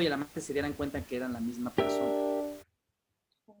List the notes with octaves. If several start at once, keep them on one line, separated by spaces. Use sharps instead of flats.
D4 G4 A#4 E5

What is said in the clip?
y el amante se dieran cuenta que eran la misma persona.